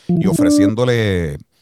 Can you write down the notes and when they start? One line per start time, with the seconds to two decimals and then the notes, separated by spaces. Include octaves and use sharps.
0.09 F3
0.17 E3
0.24 F#3
0.31 E3
0.39 D4